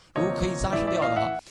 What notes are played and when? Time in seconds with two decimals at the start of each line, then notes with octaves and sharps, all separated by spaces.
0.15 D2 C3 F3 A#3 C#5 D#5
0.73 A1 A2 E3 D5 E5
0.87 D5 E5
1.02 D#5 F5
1.16 E5 F#5